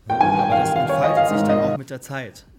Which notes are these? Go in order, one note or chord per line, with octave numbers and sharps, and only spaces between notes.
G5
G2 D#3 G#5
G5
F5
G5
F5
C#5
D#5
F5
G#2 D#3
D#5